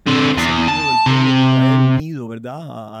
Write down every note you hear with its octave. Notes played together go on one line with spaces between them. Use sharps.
D3 C4
E2
A5
C3